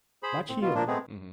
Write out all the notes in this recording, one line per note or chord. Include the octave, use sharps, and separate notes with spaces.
G#4 C5 B5
C4
B2 F4
F3 A#3 D4
G#3 A3 B3 C4 G#4